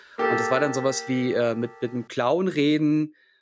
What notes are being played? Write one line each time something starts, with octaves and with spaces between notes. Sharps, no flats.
A#3 G4 A4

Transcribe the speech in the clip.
Und das war dann sowas wie äh, mit, mit einem Clown reden,